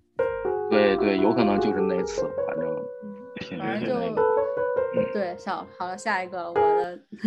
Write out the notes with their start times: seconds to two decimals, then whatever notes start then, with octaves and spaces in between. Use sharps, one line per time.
0.19 A#4 C5
0.45 F#4 G#4
0.72 F4 G4
0.98 E4 F#4
1.18 E4 F#4
1.38 F4 G4
1.58 F#4 G#4
1.72 G#4
1.78 G4 A4
1.98 G#4 A#4
2.18 A#4 C5
2.37 B4 C#5
2.58 B4 C#5
4.17 A4 B4
4.37 B4 C#5
4.57 B4 C#5
4.76 A#4 C5
4.97 A#4 C5
6.56 G#4 A#4